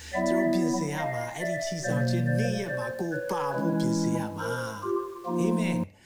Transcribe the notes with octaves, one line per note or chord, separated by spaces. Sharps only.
F#3 B3 E4 D5 E5
D#5 F5
D5 E5
B2 F#3 A#3 C5 D5
C5 D5
C5 D5
B4 C#5
E3 G#3 C#4 E4
A#4 C5
F4 G4
F3 A#3 D#4 F4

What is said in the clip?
ကျွန်တော်ပြင်ဆင်ရမှာအဲ့ဒီချီဆောင်ခြင်းနေ့ရက်မှာကိုပါဖို့ပြင်ဆင်ရမှာအာမင်